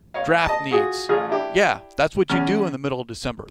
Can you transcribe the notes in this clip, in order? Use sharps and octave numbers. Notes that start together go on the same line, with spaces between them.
C#5 D#5 F5
D#5 A5
F4 F#4 G#4
A1 F4 G#4 F6
D4 E4 G4
E2 C#4 F6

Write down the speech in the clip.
draft needs yeah, that's what you do in the middle of December.